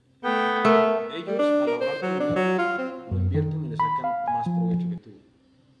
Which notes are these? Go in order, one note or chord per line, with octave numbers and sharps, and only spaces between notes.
A3 B3 G5
A3 A#4
G3
D4
A#4
C5
F#3
D4
F#3
F4
C4
F#2
D#3
B5
F5
G#5
F3